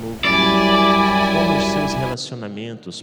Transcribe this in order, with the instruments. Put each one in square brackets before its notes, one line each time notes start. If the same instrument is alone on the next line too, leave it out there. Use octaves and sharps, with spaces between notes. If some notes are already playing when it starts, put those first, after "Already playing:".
[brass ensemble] F#2 G3 [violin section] E4 G#5 [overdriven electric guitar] D5